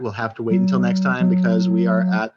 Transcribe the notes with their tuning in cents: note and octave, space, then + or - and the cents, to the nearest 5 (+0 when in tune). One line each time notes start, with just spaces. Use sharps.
F#3 +30
F#3 -15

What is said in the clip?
will have to wait until next time because we are at